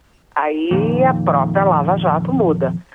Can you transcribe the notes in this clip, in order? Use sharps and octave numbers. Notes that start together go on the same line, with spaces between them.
F2 A#2 D#3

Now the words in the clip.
aí a própria Lava Jato muda.